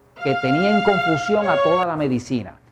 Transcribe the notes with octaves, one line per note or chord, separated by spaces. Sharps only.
F5
C#5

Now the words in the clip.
que tenía en confusión a toda la medicina.